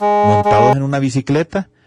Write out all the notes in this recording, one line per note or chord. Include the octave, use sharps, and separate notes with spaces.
G#3
G#3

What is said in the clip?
Montados en una bicicleta